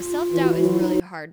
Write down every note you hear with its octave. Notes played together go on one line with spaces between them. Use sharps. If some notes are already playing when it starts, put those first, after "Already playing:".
Already playing: F4
E3 F4
F#4
E4
F#3 F4
E4
D#4